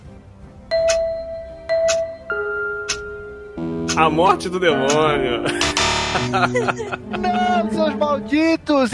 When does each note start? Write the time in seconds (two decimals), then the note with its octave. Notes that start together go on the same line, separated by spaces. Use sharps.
0.71 E5
1.69 E5
2.30 G#4 F6
3.57 E2
4.70 C#3 A#3 C4 D#5 F#6
5.05 D4 F4 G4
5.77 A#5
6.18 B2
7.02 G#3 A3